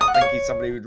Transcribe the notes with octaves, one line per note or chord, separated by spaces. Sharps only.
D#6
F#5
F5
C#5